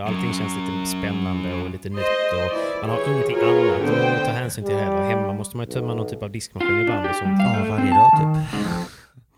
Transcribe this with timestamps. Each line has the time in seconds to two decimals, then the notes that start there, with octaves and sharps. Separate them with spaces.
0.06 F#2 F#3
1.96 C5 D#5 C6
2.51 E3 E4 D5
2.86 E3 G4 G#4 C#5
3.30 F4 F#4 G#4 A#4 B4 C#5
3.83 D3 A3 B3 C4 C5 G5
4.64 G3
5.66 B1
6.61 F4
6.87 D4
7.04 G4
7.25 G3
7.40 F5
7.54 A3
7.78 C4
7.92 A5
8.13 D#3
8.53 G#2
8.65 F2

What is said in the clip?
Allting känns lite spännande och lite nytt och man har ingenting annat att ta hänsyn till heller. Hemma måste man ju tömma någon typ av diskmaskin ibland och sånt. Ja, varje dag typ.